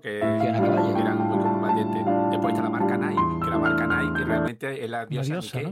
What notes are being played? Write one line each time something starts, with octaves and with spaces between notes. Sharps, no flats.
A2 E5
F5
G3 D4 F4 F5
A5
A2 G5
G5
G3 D4 F4
A5
A2 A5
G3 D4 F4 F5
A2 F5
G3 D4 F4 A5
E2 C6
E6
E3 A3 D4
F6
E2 F6
G6
E3 A3 D4